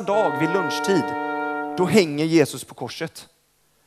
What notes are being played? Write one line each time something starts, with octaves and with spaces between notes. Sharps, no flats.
D3 A#4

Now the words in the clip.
dag vid lunchtid, då hänger Jesus på korset.